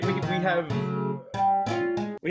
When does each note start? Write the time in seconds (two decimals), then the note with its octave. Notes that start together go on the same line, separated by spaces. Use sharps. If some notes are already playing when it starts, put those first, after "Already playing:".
0.02 C#3 F#3 F4
0.22 D#3
0.70 C#3 F#3 A3
1.34 G3
1.66 C4 C#4 F4
1.97 G#3